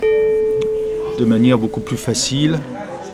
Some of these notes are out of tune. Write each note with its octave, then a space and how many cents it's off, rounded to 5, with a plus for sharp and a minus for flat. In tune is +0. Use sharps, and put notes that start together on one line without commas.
A4 -20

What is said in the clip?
de manière beaucoup plus facile